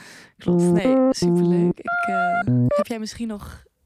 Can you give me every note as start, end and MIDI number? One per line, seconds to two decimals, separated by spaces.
0.48 0.78 53
0.85 1.12 60
1.22 1.71 53
1.87 2.41 77
2.47 2.68 47
2.71 2.82 74